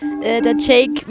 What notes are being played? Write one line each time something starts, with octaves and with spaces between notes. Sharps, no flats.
D4
G4
A#4
F4
D4